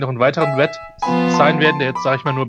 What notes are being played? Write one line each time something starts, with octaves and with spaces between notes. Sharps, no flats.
E5 G#5
F3 B3 F4 G#5 B5
A5 C6
A5 C6
B5 D6
A5 C6